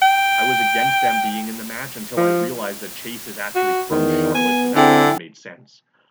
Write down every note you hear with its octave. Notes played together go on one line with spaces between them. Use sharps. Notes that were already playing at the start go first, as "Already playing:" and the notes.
G5
F3
F#4
E2 D#3
B3 G#5
D3 C4 E4 G4 G#4 F#5